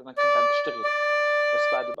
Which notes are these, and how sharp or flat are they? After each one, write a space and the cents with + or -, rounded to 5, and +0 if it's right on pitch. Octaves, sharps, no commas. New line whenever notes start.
D5 -15
D5 +10